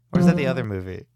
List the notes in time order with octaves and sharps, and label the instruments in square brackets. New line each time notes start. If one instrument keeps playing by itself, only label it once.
[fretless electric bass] F3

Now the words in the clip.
Or is that the other movie?